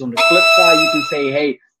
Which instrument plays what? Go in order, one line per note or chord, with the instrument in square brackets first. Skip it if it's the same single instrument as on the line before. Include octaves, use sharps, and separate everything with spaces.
[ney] E5 [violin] E6